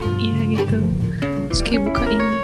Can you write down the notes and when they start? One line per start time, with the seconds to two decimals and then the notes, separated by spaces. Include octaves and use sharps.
0.08 B2
0.33 C#3
0.57 D3
0.82 F3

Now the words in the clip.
iya gitu. Terus kayak bukain